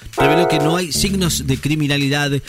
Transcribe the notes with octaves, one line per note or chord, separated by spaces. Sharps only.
F4 G#4 A#4 C5 E5 F#5
D2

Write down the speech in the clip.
reveló que no hay signos de criminalidad